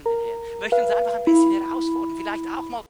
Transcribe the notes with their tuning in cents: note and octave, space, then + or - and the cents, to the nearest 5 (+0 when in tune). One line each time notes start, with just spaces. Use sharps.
A#4 +0 A#5 -15
B4 -30 F5 -30
E4 +0 B5 +0